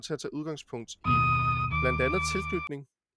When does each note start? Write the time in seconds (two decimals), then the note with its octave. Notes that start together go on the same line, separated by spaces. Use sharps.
1.05 F#1 D#2 B2 D#6
1.72 D#2 D6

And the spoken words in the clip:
til at tage udgangspunkt i blandt andet tilknytning,